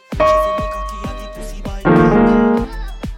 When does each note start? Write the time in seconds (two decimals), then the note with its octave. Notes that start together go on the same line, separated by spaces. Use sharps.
0.20 D#5 C#6
1.85 D#3 F3 A3 A#3
2.11 G#3 A#3